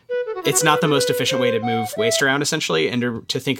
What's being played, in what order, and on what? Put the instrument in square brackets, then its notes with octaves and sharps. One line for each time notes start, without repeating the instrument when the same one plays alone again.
[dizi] B4
A4
F#4
E4
F#4
B4
B4
A4
B4
C5
F#5
D5
E5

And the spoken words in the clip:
it's not the most efficient way to move waste around essentially and to, to think